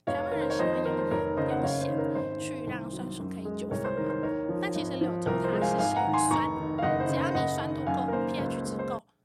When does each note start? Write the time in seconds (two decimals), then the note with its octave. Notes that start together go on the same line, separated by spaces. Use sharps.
0.07 F1 C#5 F5
0.32 D#3 A#4
0.41 C5
0.50 C#5
0.59 F2 C5 D#5
0.85 D#3 A#4
0.98 C5
1.11 F1 A#4 C#5
1.37 C#3 C5 D#5
1.50 D#5 F#5
1.63 F#1 C#5 F5
1.81 C5
1.89 D#3
1.98 A#4
2.15 G#1 C5
2.41 D#3
2.67 C2
2.93 F#3
3.19 F#2
3.45 G#3
3.71 C2 A#4 C#5
3.84 C5
3.97 D#3 A#4
4.10 C5
4.23 D#2 A#4 C#5
4.49 F3
4.75 G#1
5.01 F3
5.26 C2 A#4
5.44 C5
5.53 G#3
5.61 F5 G#5
5.79 G#1 F5 G#5
5.91 G#5
5.96 F#5 A#5
6.05 D#3
6.13 G#5 C6
6.31 F1 A#5 C#6
6.57 D#3
6.78 F5
6.83 F#1 D#5 F#5
7.00 C5
7.09 C#3
7.17 C5
7.35 F#1 D#5 F#5
7.61 D#3
7.86 F#2 F5 G#5
8.08 A#4
8.13 A#3 C5
8.38 C#2
8.64 G#3
8.79 C5